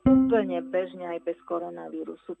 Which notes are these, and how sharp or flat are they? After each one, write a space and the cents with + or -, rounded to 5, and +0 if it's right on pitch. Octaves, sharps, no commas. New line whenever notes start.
C4 +5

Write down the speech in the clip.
úplne bežne aj bez koronavírusu